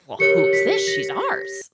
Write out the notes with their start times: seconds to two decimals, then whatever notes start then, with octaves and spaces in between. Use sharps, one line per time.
0.19 G4 A#4 C#5 C#7
0.53 B6
0.87 A#6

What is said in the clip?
well, who is this? She's ours.